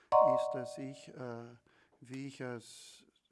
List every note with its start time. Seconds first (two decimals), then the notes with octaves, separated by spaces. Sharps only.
0.12 D5 D#5 F#5 A#5 C6 C#6